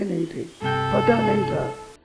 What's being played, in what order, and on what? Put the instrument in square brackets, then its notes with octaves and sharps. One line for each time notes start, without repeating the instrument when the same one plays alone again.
[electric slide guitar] G2 C3 G5 [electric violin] A4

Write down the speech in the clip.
नहीं थे। पता नहीं था।